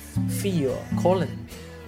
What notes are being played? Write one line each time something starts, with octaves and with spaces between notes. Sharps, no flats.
A2 F#3 C4
A2 F#3 A3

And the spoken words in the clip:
Phil Collen。